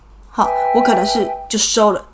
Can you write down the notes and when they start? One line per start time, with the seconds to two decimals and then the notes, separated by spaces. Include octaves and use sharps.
0.41 B4 E5 G5 G#5